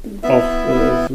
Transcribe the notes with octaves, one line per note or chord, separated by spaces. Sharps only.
B3 E4 E5
B3 E4